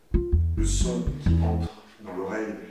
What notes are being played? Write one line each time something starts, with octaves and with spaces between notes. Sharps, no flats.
F4
E2
F#1
F3
D3
E2